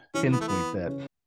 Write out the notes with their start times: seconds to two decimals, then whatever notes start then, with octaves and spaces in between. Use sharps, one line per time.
0.14 E3 C#4 E4
0.32 B3
0.41 A3
0.48 B3
0.86 C#3 C#4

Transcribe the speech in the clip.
pinpoint that to